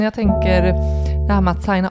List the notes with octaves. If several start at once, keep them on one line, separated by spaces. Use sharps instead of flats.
D2 A3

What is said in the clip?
jag tänker det här med att signa